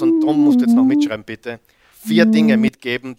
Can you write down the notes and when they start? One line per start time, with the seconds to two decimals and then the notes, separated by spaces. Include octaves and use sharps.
0.01 E4
0.18 D#4
0.35 D4
0.52 B3
0.64 A#3
0.77 C4
0.90 D4
2.06 A3